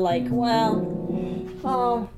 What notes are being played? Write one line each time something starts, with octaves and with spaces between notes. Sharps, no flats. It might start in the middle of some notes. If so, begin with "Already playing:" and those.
B2
B2
D#3
F#3
F3
F#3
F3
F#3
F#3
F#3